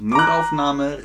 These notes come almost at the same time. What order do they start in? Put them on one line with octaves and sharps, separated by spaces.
D6 A#5 F#6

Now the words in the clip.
Notaufnahme,